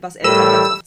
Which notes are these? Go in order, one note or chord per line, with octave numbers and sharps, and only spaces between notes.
A2 G3 A4 A#4 E6